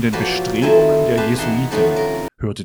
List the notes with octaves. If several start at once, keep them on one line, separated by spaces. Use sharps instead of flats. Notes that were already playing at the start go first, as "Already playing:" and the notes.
F3 F#3 A#3 F#4 G4 B4
A3 C4 D#4 E4 A4 G#5
G4 G#4 B4 C5 F5 A5
E3 D#4 F#5 A5 C6
C3 D#3 F3 A3 B3 C#4
A#4